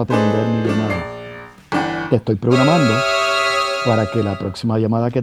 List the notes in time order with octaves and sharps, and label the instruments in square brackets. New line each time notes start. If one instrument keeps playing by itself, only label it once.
[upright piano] D4 D#4 G#4 A4 B4 C5
F3 A3 D4
A#1 D5 C7
G1 E3 D4 F#5 G5
[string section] G4 C#5 E5 D#6 F6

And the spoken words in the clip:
atender mi llamada, te estoy programando para que la próxima llamada que